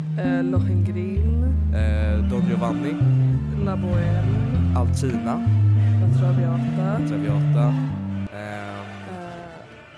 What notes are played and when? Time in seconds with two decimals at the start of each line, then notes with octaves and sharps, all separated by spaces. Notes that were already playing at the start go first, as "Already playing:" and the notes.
Already playing: D#3
0.25 C4
0.55 G2
0.85 G#3
1.16 D#2
1.46 G#3
1.78 D#2
2.08 G3
2.39 F3
2.69 D4
3.00 C3
3.31 D2
3.61 G2
3.92 G#1
4.23 C3
4.54 F2
4.84 C3
5.14 A#3
5.46 G#2
5.75 A#3
6.07 C3
6.37 A#3
6.67 D#3
6.99 D4
7.29 D3
7.59 C4
7.90 G2